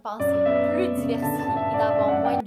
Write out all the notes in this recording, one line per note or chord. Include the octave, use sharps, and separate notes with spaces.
F#2 D5
B3 E5
B3
C#3
D3 A5
A5
G1
E5
G1 D5
E5
F#2
F#5
G5